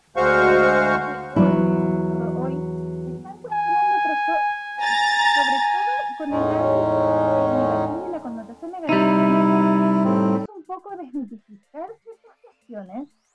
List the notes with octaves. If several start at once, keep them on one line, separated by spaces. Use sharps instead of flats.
D2 G#3 F#4 C5 F5 C#6
E2 F#3 E4
G#5
A#5 A6
G#5
E2 A2 G#3 C#4 D#4
C3 G3 D#4 E4
A2 C4